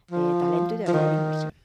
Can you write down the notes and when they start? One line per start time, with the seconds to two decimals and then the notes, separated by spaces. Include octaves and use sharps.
0.11 F3
0.87 F3
0.93 D#3